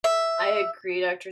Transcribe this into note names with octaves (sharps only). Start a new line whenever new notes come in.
E5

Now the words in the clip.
I agree, Dr.